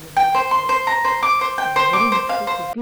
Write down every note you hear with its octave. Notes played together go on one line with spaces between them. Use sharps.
G5
C5
C6
C5
A#5
C5
D6
C5
G5
C5
D6
C5
F5
C5